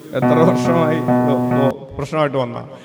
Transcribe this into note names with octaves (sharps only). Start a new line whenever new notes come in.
B2
B2
B2
B2